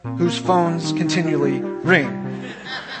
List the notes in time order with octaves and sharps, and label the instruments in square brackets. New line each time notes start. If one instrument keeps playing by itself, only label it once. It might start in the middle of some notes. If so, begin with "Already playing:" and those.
[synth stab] A#2 [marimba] C4
[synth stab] A#3
[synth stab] A#2 [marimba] D4
[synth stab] G3
[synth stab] D#3 [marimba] D#4
[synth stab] D#3
[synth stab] D#3 [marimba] F4
[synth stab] G3
G3
C3
G3
C3